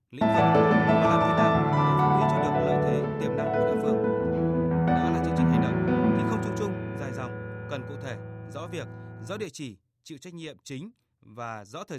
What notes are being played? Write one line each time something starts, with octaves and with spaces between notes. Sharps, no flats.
A2 E5 A5
A5
E3 D5 F#5
A3 A4 D5
A2 A4 D5
A2 E5 A5
E3 A5 D6
A3 A5 D6
A2 E5 A5
D2
D3 B5
A5 D6
F#3
F#5 B5
D2
F#5
D2 E5 A5
D3 D5 F#5
F#3 B4 E5
D2 A4 D5
A3
A3 A4
A2 B4
A2 B4 E5
F#5
A3 B4 E5
A3 B4
A2 A4
A2 B4
E2
E3
B3
E2
E2 D5 F#5
E3
B3
E2
A2
F#3
B3
A2